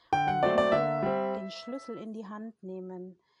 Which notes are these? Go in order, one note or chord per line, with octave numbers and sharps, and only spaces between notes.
D3 G5
F#5
F#3 A3 C4 D5
D5
D3 E5
G3 C4